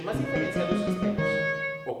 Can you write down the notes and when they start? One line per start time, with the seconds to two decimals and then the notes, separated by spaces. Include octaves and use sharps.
0.14 C3
0.25 C#5
0.35 D#3
0.55 F3 D#5
0.71 G#3
0.87 F#3
1.02 G#3
1.18 D#3 C#5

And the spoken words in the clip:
más diferenciados estemos, o